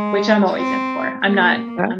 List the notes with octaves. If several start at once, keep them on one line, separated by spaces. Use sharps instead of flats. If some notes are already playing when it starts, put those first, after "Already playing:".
Already playing: G#3
C4
A#3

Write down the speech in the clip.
which I'm always in for. I'm not, I'm